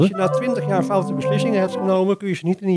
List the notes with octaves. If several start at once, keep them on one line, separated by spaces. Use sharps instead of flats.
E5
D3 D5
C5
G3 C4
B4
D3
G3 C4
D3
G3 C4
D3 C5
G3 C4
A2 C5
G3 B3 D4 B4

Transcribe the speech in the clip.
Als je na twintig jaar foute beslissingen hebt genomen, kun je ze niet in een